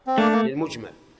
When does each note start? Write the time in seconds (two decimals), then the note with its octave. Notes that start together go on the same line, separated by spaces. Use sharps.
0.07 C4
0.17 A3 A#3 D4
0.32 A#3